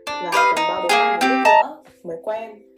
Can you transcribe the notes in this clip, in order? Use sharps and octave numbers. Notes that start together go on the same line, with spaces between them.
D4
G4 B4 D#5 F5
D#4
A#3 B3 G#4
C4 G4
D#5 A5 A#5